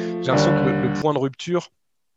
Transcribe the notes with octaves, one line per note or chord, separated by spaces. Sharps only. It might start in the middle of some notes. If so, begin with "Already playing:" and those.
Already playing: F3 A3
D#2 D3 G3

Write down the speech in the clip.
j'ai l'impression que le, point de rupture,